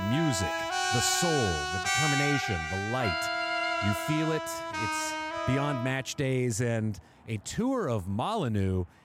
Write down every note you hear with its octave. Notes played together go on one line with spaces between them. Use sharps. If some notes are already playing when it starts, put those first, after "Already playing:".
Already playing: E4
G5
G#5
F#4 G5
G4 F#5
G4
E4 F5
D#4 D#5
E4 D#5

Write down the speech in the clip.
music, the soul, the determination, the light. You feel it. It's beyond match days. And a tour of Molineux